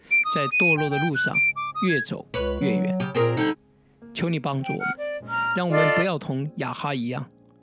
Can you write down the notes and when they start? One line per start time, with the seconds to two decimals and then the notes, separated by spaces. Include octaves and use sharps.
0.11 D7
0.25 D#6
0.52 D#7
0.77 G5
0.90 G5
1.15 F#6
1.34 D7
1.56 D6
1.75 D#6
1.89 G#6
2.34 C#2 B4 C#5
2.61 F#3
3.00 C#3 G4
3.15 A#2 C4 G#4 A#4
3.37 D3 G3 D#4
4.62 G5
4.79 F#5 F6 F#6
4.97 D5
5.28 A#5 F6
5.68 F4 A4 D5 D#5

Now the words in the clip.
在堕落的路上越走越远。求你帮助我们，让我们不要同雅哈一样，